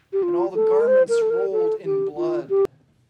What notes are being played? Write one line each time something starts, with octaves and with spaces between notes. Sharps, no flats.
G4
F4
A4
A#4
C5
A#4
A4
A#4
A4
G4
F4
G4